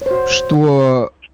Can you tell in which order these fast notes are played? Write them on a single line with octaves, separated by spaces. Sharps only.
C#5 C5 F#4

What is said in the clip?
что